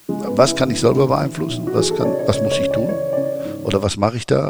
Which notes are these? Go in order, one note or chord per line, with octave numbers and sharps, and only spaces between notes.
C#3 G#3
B3
C#3
E4
D2
D3
E3
B1
F#4
E3 G#4
A4
D5
C#3 C#5
C#5
C#2 C#5
C#5
C#3
D5
E3 C#5
D5
C#3 C#5
G#2